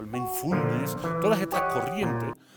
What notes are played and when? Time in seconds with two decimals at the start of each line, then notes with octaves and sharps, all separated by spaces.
0.13 F#4
0.51 A#2 D3 F3
1.04 E3
1.52 G4 C#5 D#5 F#5
2.03 A#2